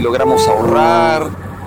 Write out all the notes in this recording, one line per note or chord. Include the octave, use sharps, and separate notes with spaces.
A4
A#2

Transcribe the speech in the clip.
logramos ahorrar,